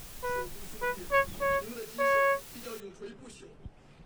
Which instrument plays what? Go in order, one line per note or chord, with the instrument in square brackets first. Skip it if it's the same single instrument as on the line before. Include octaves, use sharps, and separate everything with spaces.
[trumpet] B4
B4
C#5
C#5
C#5